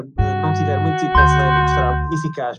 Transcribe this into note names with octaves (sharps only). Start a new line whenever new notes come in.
G2 F#4
D2 C6 G6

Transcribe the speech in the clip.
uh, não tiver muito hipovolémico, será eficaz